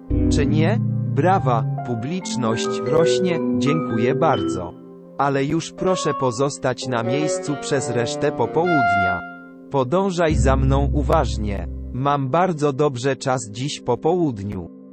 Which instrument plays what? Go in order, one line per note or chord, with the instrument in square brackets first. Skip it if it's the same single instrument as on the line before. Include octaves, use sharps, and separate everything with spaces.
[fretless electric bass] F#1 B1 B2 D4
A#2 D3 G#3
C#3
[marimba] A3
G4
B2
B4
F#4
B3
B2
G4
E4
[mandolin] C#5
[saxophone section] F#3
F#3
A#3
D3
A#2
F5
[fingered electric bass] C2 A2